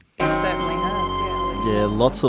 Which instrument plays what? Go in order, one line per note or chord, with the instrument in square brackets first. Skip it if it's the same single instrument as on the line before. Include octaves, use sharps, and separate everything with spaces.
[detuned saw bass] F#1 [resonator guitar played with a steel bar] D#3 F#3 C4 [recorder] C6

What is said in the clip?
It certainly has. Yeah, I'll let you Yeah, lots that.